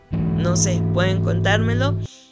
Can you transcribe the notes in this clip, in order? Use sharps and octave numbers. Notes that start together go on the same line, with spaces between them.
G#2 E3 G#3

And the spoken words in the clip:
No sé, pueden contármelo.